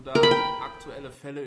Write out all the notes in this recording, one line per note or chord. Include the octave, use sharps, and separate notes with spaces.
A#4
B5
G5